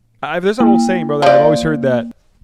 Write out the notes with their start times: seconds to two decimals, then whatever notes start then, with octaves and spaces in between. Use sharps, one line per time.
0.60 A#3
1.22 F3 D5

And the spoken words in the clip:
I, there's an old saying, bro, that I've always heard that